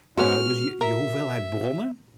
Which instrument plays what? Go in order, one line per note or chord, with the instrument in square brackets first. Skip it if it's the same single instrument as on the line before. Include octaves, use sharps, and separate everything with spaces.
[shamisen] G#3 B3 C#4 [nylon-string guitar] F#4 [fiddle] F6
[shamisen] A#4 [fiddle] E5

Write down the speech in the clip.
dus je, je hoeveelheid bronnen